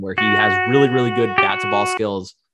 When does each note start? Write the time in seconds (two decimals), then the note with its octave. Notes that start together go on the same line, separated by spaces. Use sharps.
0.18 F#4
1.38 G4
1.49 F#4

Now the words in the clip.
where he has really, really good bat to ball skills,